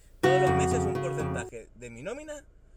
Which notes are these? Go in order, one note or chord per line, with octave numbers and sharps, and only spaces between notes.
C#3 F#4
F2
C#3
C#3
F2